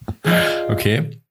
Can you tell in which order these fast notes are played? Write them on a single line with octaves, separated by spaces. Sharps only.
G#4 E4 D#5 D5 F4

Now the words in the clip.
Okay.